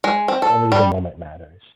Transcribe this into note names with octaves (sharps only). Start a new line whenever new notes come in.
G#3
C4
A4
G3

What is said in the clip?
only the moment matters.